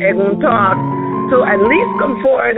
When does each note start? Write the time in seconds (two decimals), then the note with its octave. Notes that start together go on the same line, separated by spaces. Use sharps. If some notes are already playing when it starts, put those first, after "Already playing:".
Already playing: F3
0.09 A3
0.29 F3
0.51 A#2
0.65 A#5
0.70 C#3 B5
0.91 F#3 B5
1.11 A3 C6
1.32 G3 C#6
1.52 G3 C6
1.65 A#5
1.73 G3 B5
1.93 A3 C6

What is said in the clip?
Egun Talk to at least come forward